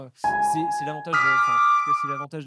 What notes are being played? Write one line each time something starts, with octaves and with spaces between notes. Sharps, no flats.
G#5
D6 D#6 F6 B6